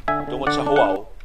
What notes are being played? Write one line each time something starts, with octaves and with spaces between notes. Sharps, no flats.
D3 E5 G#5
D3
D3 D5 F#5
D4
F#5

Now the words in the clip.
tungod sa huwaw